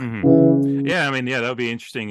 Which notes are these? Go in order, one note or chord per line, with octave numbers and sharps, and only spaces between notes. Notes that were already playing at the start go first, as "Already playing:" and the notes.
C#3 E3